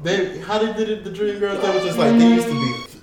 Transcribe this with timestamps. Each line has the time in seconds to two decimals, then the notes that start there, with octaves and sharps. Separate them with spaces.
1.55 D5
1.90 A#3
2.46 C#6